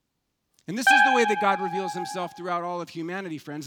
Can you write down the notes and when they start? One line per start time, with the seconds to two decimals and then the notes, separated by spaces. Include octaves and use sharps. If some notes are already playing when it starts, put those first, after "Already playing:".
0.87 G5 G#5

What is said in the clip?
And this is the way that God reveals himself throughout all of humanity, friends.